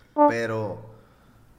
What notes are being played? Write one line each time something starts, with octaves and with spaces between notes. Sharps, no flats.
D4